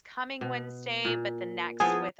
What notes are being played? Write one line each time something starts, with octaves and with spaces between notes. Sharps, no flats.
B2
A#2
F3 B3 E4 G#4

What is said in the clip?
coming Wednesday, but the next with